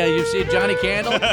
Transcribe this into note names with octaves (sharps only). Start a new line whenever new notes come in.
A#4
B4